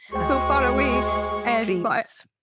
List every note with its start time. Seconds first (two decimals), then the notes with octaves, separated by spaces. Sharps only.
0.13 D2 G#3 G#4 C5 G5 C#6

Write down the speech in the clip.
so far away. Um, but